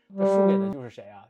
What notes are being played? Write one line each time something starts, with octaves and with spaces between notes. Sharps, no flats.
G3